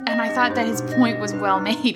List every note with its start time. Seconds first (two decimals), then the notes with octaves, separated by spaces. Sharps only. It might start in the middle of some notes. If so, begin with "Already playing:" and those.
Already playing: C4
0.09 D#5
0.29 G2 G4
0.42 G2
0.50 G#2 C5
0.71 B2 G4
0.92 D#5
1.12 G4
1.28 G#2
1.33 G2 B4
1.54 D#4